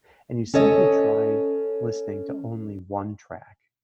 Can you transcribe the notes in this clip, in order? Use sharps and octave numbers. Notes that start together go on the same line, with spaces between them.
C#4 A4 C#5 D#5